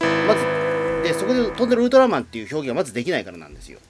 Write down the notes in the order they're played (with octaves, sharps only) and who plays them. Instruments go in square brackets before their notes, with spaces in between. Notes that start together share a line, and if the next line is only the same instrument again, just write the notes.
[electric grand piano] G#1 E4 [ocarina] B4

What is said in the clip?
まずでそこで飛んでるウルトラマンっていう表現がまずできないからなんですよ。